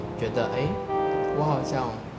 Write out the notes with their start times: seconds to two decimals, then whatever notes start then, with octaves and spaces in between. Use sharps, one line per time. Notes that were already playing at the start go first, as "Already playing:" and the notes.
Already playing: G#2 F3
0.33 G4 B4
0.88 G2 D3 F3 D#4 G4
1.42 D#4 G4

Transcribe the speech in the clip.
觉得哎，我好像